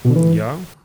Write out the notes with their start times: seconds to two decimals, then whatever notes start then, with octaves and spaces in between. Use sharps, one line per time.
0.05 B2
0.10 D3
0.16 E3